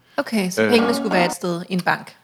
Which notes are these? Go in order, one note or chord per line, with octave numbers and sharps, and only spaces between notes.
A#3 C#4
B3 D#4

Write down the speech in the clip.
Okay, så øh, pengene skulle være et sted i en bank?